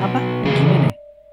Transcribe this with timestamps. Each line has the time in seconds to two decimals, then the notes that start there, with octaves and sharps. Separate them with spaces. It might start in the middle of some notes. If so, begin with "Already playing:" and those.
Already playing: B2 F#3
0.45 C#3 E3 G#3 G#4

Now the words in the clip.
Apa? Bugiman ya